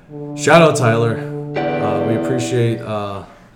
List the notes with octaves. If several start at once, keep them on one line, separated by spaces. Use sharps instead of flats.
D3
E2 G4 D5 F#5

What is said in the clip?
Shout out, Tyler. Uh, we appreciate uh,